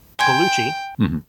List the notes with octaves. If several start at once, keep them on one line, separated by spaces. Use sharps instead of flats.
G5 G#5 C6 G#6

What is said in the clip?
Bellucci, Mhm.